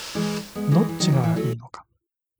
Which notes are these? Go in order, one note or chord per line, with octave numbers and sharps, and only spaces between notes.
E3 G#3
G#3 B3
E3 G#3
E3
D#3 F#3
E3
E3
F#3 A3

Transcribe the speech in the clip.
どっちがいいのか。